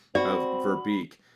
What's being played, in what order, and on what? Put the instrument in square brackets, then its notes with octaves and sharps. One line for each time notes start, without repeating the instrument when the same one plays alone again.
[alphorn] C4 [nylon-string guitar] F#4 [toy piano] D5 [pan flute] B5